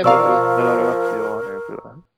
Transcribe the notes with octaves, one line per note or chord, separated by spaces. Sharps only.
B2 F3 A#4 D5 F5 A#5 C#6 E6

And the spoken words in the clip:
è seconda una- del- della relazione. quella-